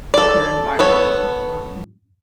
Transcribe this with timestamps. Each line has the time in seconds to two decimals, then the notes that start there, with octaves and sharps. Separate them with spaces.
0.14 A4 D5
0.79 B3 A4 C#5